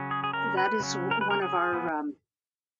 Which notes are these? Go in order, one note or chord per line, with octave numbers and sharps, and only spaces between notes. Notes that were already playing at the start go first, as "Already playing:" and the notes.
Already playing: C#3 F#3 C#4
G#4
G#4
A#4
B4
C#3 F#3 C#4
A#4
B4
A#4
G#4
F3 B3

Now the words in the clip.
That is one of our um,